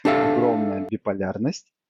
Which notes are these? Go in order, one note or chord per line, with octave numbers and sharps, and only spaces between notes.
D4 G4 A4 E5 F5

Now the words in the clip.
огромная биполярность.